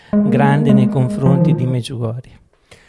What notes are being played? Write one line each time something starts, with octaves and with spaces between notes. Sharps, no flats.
G#3
A#3
G#3
A#3
G#3
F3
D#3
F3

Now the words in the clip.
grande nei confronti di Meggiugorje.